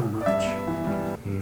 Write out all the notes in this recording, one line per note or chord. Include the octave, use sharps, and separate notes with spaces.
D5
G2 E5
B3
E3
G3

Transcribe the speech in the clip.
much. mm,